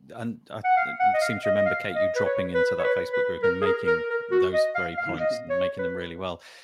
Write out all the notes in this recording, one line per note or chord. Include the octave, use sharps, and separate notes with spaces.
F#5
F5
F#5
D#5
F5
D#5
D#5
F5
D#5
B4
C#5
B4
C#5
B4
B4
A#4
G#4
A#4
A#4
A#4
F#4
D#5
F5
F5
D#5
C#5
B4